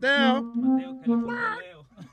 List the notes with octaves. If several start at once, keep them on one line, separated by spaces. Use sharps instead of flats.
A#3
A#3
C4
A#3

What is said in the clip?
Mateo. Mateo que le colgó Leo.